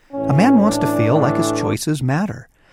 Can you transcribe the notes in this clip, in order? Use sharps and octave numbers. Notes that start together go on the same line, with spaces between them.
A2 E3 C#4
A2 E3 D4
A2 E3 D4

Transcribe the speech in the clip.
A man wants to feel like his choices matter.